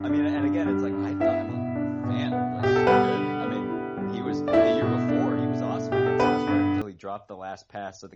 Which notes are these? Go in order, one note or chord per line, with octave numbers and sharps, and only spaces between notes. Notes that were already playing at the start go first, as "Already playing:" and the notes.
Already playing: G2 G3
D4
G2
G3
G2
B3 E4 E5
B2
D4
B2
B3
B2 G4
A4
G3 B3 B4
D3
B3
E4
G3
D3
D5
A3 E4 E5
B2
D4
B2
A3
B2 G4
A4
D3 B3 B4
G2